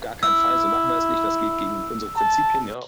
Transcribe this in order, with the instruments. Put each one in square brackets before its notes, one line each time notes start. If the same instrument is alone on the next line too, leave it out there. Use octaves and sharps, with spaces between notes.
[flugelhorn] E4 [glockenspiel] E6
[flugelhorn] A5